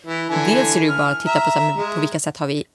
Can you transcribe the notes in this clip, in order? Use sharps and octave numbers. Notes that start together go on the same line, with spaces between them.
E3
D3 E3 G#5
F6
E5 A#5
G#3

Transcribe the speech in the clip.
Dels är det ju bara att titta på så här, på vilka sätt har vi,